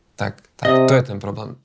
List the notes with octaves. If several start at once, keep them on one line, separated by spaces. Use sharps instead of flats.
C3 D#5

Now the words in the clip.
tak, tak to je ten problém.